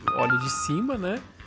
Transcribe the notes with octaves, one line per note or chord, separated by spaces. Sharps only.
D#6
A5
F6
D#6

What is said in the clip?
olha de cima, né?